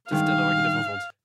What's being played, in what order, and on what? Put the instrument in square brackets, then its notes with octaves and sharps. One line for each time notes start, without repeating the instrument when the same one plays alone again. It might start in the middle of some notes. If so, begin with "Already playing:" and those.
[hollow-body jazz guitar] G2 D#3 G#3 [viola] F5